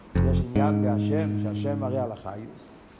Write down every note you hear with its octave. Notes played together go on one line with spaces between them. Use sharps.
F1 F2
G#2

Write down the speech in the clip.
יש עניין בהשם, שהשם מראה על החיוס,